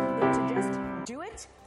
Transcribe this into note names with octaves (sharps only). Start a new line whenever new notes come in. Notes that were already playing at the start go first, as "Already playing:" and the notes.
Already playing: C3 G3 B3 C4 E4
C3 E4 G4
G3